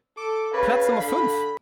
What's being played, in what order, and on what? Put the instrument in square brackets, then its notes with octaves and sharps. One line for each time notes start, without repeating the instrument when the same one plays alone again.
[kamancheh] A4 [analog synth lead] D6
[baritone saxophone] C#3 [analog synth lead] B4 [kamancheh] F5
[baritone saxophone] D3 [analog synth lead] B5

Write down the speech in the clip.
Platz Nummer 5,